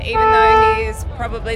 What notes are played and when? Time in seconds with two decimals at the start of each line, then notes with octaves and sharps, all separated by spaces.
0.15 A4